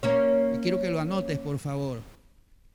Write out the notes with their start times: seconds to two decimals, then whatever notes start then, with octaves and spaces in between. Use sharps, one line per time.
0.03 A#3 C#4 C#5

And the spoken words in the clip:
y quiero que lo anotes, por favor.